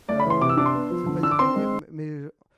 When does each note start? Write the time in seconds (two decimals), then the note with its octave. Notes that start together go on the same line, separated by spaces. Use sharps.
0.09 A3 D5
0.20 B5
0.25 E3 C6
0.41 C3 D6
0.49 E6
0.57 D4 D6
0.66 C6
0.74 B3
0.90 F3
1.06 D3
1.23 D4 E6
1.31 D6
1.39 C4 C6
1.56 G#3